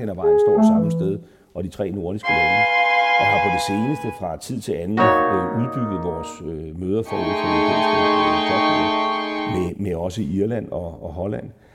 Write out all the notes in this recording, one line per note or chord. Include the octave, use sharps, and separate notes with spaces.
G#4
A3
E3
B4 F5 G#5 C6
A#2 D#4 F#4 C#5
A3 D#4 G#4 G5 C6 C#6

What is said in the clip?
hen ad vejen står samme sted, og de tre nordiske lande. Og har på det seneste fra tid til anden øh, udbygget vores øh, møder forud for de europæiske øh, topmøder, med, med også Irland og, og Holland.